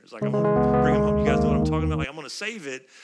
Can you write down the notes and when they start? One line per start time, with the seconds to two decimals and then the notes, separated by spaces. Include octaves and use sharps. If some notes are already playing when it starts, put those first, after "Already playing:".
0.22 C#3 G#3
0.34 G#3
0.38 E3
0.45 G#3
0.56 C#2 B3
0.74 C#2 B3
0.92 D#3 G#3
1.09 D#2
1.27 D#3 A#3
1.44 D#2
1.62 D#3
1.79 E2